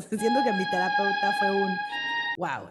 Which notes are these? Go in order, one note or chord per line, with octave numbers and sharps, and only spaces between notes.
G#5
G#5
A#5